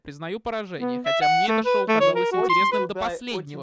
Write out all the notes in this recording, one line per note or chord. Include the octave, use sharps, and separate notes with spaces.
B3
E5
F#5
A3
B4
A3
C#5
A#4
F#4
C6
B4